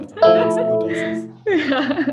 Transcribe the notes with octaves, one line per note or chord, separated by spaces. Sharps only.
F3 A3 E4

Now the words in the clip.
Also, wenn es nur das ist. Ja.